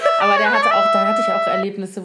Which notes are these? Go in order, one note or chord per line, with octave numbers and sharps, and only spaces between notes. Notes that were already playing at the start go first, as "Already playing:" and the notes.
E5
D5
C#5
B4
C#5
D5
E5
E5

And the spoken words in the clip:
Aber der hatte auch, da hatte ich auch Erlebnisse,